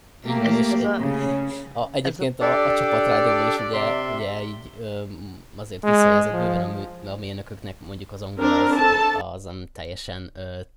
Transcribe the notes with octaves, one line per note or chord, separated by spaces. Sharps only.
A3 A#3 G4
C#3
D4 G4 A4 D5
C3 E5 C6
G#3
F3
C4 D4 A#4
A4 A5